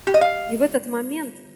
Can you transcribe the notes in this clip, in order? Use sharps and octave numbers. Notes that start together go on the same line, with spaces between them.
G4
D#5
F5